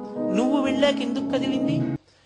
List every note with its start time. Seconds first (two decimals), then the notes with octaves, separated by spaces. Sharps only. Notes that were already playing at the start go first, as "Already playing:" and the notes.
Already playing: G#3 B3
0.16 B3 D#4
0.66 A3 C#4
1.18 A3 C#4
1.30 B3 D#4
1.43 A3 C#4
1.55 B3 D#4
1.68 C#3 E3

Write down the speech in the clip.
నువ్వు వెళ్ళాక ఎందుకు కదిలింది?